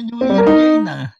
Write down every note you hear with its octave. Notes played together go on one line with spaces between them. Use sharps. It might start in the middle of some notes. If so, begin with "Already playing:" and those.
C4
G3
A#4
D#4